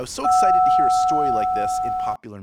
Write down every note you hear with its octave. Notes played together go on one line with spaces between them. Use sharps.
F#5 E6